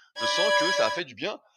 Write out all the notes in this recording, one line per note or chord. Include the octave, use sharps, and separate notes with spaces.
D5 B5 G#6